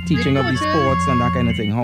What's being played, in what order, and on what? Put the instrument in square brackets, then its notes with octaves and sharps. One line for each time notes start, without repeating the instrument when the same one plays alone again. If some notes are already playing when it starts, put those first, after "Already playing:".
Already playing: [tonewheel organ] F2 F3
[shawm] G#4
[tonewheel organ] F#2 F#3
[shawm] A4
[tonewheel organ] F#2 F#3 [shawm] C#5
[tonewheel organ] F2 F3
F2 F3
F#3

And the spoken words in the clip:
teaching of the sports and that kind of thing, how,